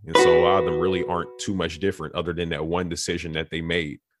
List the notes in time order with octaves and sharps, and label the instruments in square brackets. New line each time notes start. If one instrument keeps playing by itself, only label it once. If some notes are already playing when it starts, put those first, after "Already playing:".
[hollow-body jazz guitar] F#4 B4